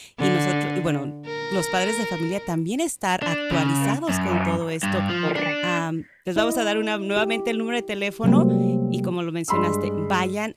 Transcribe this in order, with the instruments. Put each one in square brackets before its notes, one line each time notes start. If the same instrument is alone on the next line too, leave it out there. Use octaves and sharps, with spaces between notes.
[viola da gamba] D3
A#4
[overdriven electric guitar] D4
C#3
F#2
G2
F3
D4
[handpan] E4 D#5
G4
C3 F#3 G3 A3 A#3 C4
[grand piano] G2 G#3 B5 C6 E6